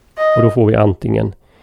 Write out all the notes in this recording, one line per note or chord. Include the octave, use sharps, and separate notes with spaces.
D#5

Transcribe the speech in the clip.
Och då får vi antingen